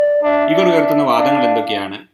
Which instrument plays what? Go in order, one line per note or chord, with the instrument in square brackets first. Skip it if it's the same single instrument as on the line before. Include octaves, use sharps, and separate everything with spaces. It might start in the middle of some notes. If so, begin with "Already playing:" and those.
Already playing: [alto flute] D5
[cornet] D4 [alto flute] E5
[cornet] D4
[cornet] D4 [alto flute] F5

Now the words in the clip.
ഇവർ ഉയർത്തുന്ന വാദങ്ങൾ എന്തൊക്കെയാണ്?